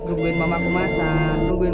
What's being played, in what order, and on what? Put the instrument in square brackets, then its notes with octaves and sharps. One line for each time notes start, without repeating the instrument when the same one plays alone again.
[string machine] F2 C#3 F3 C4 [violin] F5
[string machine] D#3 A#3 C#4 F4
D#2 D#3 G#3 D#4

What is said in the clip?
nungguin mamaku masak nungguin